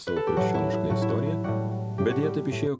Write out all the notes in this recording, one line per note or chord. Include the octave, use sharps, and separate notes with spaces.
B4
A4
G4
A2 F#3 F#4
E4
E4
A2 F#3 F#4
E4
F#4
E4
A2 G3 F#4
F#4
A2 G3 G4
F#4
G3 G4
A2